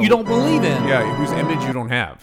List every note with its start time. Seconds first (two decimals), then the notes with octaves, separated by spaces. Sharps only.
0.24 F2 C#3 F#3 A#3 B5
0.77 D#2 C#3 F#3 A3
1.28 C#3 E3 G3 B3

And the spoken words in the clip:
you don't believe in. Yeah, whose image you don't have.